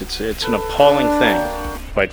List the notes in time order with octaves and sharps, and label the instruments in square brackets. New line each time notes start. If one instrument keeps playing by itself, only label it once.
[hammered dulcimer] A4 B4
[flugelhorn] D4
[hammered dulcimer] F#3 A#3 G5